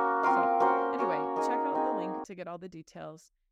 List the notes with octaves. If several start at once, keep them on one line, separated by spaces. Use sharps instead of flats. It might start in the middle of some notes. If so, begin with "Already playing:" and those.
Already playing: A#3 C#4 F#4
C4 F4 A#4 F5
A#3 C#4 F#4 C5
C#4 F#4 C#5
A#3 D#4 G#4
C4 D#4 G#4